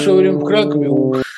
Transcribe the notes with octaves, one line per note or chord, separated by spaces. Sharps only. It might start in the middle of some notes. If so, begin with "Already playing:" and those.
Already playing: D3
C3